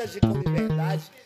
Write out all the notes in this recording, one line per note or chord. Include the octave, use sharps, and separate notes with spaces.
A2
C#3
D#3
A3
D#3